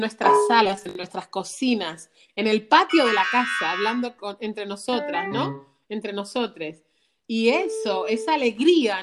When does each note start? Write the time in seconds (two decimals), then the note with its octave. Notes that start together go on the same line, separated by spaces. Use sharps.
0.24 G#4 B5
2.89 D#6 E6 F#6 C#7 D7 F#7
3.04 C#6 D6 F#6 G#6 A#6 C7
3.23 G6 A6 B6 D7 D#7 F7
3.45 F#6
3.59 D6 D#6 G6 D7 D#7
4.93 D4
5.14 G4
5.31 C#3
7.49 A4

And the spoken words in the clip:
nuestras salas, en nuestras cocinas, en el patio de la casa, hablando con, entre nosotras, ¿no? Entre nosotros. Y eso, esa alegría,